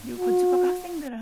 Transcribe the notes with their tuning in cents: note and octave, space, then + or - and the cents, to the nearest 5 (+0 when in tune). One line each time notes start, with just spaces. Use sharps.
F#4 -45